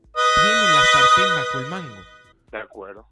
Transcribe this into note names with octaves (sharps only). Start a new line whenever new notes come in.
B4 D#5